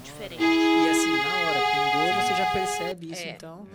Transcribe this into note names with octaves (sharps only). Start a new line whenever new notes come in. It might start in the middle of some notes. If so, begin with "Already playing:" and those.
E4 G#4
F#5